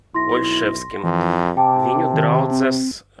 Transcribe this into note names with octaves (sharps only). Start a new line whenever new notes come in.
B1 E4 C6 A#6
F2 E3
C3 G5 A5 D6
D#3
C4